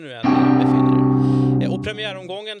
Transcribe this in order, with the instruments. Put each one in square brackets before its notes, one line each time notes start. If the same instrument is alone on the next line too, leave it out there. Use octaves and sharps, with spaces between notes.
[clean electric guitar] C2 C4 D4 F#4 G4 G5